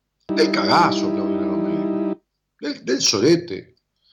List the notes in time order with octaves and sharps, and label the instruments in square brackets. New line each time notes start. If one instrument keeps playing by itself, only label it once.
[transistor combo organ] G3 D#4 E4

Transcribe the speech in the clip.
Del cagazo aplauden a los médicos. Del, del sorete.